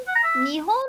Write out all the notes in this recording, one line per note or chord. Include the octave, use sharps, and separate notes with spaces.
F#5
A#5
E5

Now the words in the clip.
日本